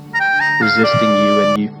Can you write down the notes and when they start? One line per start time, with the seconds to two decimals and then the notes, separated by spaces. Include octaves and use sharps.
0.14 A#5
0.20 G5
0.40 A#5
0.62 F5
0.84 D5